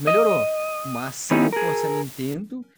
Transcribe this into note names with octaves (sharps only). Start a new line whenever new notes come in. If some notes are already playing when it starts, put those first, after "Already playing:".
D#5
D#3 B3 C#4 D#4 E4 G4
G#4 A#4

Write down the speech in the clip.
melhorou. Mas se não fosse a Nintendo,